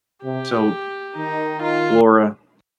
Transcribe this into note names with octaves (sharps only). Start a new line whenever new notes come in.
C3 G4
D#3 D#4
F4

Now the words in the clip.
so Flora,